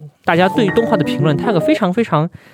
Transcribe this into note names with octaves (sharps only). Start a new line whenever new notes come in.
A5
D#3
A#6
D4
B3
F3
G#4
D#5